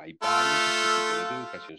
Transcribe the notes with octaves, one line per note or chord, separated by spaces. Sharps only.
A3 F4 A4